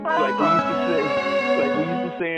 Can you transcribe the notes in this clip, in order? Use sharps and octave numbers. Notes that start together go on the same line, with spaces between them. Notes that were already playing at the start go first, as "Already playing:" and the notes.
Already playing: G#3 C#4
B4
E5
C#4
B3 C#5
G#3 C#4
C#4 F#4
B3
B3
G#3
B3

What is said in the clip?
That's Like we used to say, like we used to say